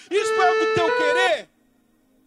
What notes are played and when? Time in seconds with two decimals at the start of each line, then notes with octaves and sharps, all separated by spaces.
0.20 A4
0.88 B4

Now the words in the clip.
Isso é do teu querer?